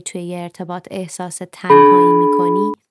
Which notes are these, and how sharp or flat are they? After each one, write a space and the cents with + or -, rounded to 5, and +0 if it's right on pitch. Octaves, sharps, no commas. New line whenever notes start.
D4 +0 G#4 +40 B5 +0